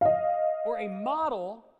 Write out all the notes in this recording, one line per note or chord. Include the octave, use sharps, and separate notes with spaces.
D#5 F5